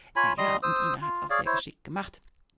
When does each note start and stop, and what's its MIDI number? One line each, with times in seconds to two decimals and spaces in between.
0.16 0.33 65
0.16 0.33 73
0.16 0.33 80
0.16 0.33 83
0.38 0.56 55
0.38 0.56 75
0.38 0.56 84
0.38 0.56 87
0.63 0.94 72
0.63 0.94 87
0.63 0.94 88
1.01 1.27 65
1.30 1.40 68
1.30 1.40 73
1.30 1.40 74
1.30 1.40 77
1.46 1.59 64
1.46 1.59 72
1.46 1.59 73